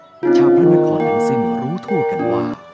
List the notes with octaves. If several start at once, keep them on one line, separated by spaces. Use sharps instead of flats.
C#3 C4 D#4 F4
D#3
A#3 G5
A#4 G5
A#2 D4